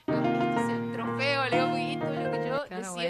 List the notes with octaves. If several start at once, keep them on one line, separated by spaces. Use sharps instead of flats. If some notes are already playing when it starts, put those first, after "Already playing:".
C3 D#3 A#3 D#4
F4
F4
A#2 A#3 A#4
A#2 A#3
D#3 A#3 F4
D#3 A#3 D#4
F4
C5
A#4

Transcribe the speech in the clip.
Digo, este es el trofeo, le digo, porque esto es lo que yo Claro, decía